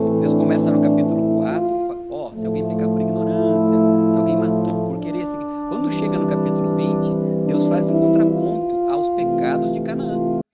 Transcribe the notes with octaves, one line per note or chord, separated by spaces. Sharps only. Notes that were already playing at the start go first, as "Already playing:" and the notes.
Already playing: A2 E3 A3 C4
D4
D4
E4
F4
A2 F3 A3
E4
D4
E3 G3 C4
D4
E4
F4
C3 E3 A3 C4
F4